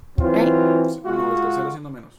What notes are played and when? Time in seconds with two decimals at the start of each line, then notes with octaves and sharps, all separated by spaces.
0.17 E3 F#3 C4 F4
1.04 G#3 F4 F#4